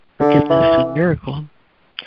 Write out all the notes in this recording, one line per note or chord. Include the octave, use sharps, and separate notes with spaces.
D3
E3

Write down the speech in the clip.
forgiveness and miracle,